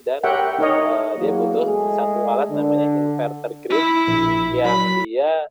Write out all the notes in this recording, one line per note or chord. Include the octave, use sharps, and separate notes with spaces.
G4 A#4 C#5 E5 F#5 G5
D#4 A#4 C#5 D#5
E2 F#3 A#3
G#3 A3 G#4
D3
E4
A#1
F#3 B5